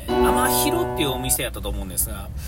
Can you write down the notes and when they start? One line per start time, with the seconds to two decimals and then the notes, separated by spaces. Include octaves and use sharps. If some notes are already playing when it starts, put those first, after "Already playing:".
0.08 B2 D4 F#4 B5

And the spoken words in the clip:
甘広っていうお店やったと思うんですが、